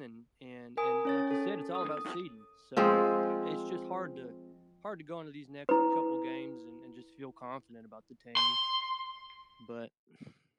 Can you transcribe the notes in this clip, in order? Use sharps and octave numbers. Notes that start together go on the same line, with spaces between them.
A#4 G#5 D#6
C#4 C#5 A6
A4
D#6
F3 G#3 C4
E4 B4
C6